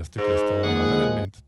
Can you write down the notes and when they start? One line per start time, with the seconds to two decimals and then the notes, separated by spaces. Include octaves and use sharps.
0.17 G#2
0.63 D#2 F3 G#3 B3 G#4 F#5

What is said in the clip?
az tükrözte volna az eredményt,